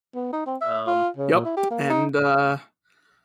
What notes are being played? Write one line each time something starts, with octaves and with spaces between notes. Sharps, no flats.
B3
D#4
C4
E5
F4
C#3
A#2
E4
G4
A#3
D#4